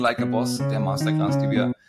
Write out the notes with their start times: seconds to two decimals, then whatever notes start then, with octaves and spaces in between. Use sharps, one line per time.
0.18 B2 B3
0.60 C#3 C#4
1.00 D#3 D#4
1.28 C#3 C#4
1.55 B2 B3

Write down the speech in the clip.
Like a Boss, der Masterclass, die wir